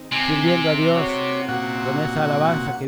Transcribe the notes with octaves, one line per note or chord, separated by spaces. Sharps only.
C3 G#5
F#4 C#5
A#2 F#4 F#5